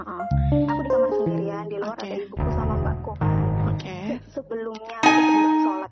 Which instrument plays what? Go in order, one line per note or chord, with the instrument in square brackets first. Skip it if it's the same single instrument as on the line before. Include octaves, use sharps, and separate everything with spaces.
[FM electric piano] F5
C#2
D4
A#5
C5
G#4
E3
[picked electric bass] E1 D2
F#1 G#2 D#3
[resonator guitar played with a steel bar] D#4 G#5